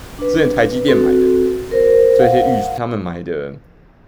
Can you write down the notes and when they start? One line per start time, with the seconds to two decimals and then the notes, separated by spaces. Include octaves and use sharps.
0.19 D4 B4
0.88 C4 F#4 A4
1.71 A#4 C5
2.19 F5 F#5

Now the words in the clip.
之前台积电买的这些预他们买的